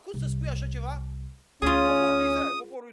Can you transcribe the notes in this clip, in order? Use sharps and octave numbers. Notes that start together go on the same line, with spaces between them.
C2
D2 C#4 F4 G#4 D#6